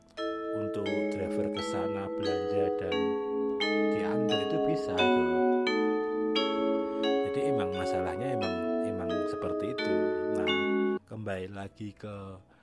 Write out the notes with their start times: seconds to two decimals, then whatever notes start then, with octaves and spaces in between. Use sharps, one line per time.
0.17 E4 A4 D#5
0.86 G#3 D#4 G#4 C#5
1.55 A3 E4 B4
2.23 D#4 G#4 B4 F#5
2.92 A3 C#4 G#4
3.60 G#3 D#4 A4 D#5
4.29 C#4 G#4 D#5 F#5
4.98 B3 F#4 C#5 F#5
5.67 A3 D#4 A4
6.35 A3 C#4 E4 G#4 C#5
7.04 C#4 G#4 C#5 F#5
7.72 C#4 F#4 C#5 F#5
8.41 B3 E4 A4 E5
9.10 D#4 G#4 D#5
9.78 A3 D#4 F#4 A4 D#5
10.47 G#3 C#4 F#4